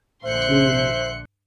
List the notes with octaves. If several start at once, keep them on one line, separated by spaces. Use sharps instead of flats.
A#1 D3 C5 E5 C6 F#6 C#7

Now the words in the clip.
Y,